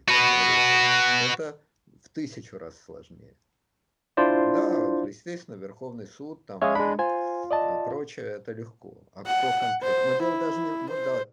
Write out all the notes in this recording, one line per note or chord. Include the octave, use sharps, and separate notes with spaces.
F#4 B4
D4 E4 F4 C5 D5
G#3 C#4 C#5 E5 F5 D#6
G#3 D4 B5
F4 C5 G#5
D5 D#5 A5
F#5
C5
E4
C5